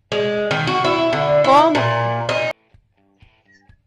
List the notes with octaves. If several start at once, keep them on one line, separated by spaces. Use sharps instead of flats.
G#3
D#3
F#4
E4
D3
E4
A#2
D#4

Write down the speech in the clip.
Como?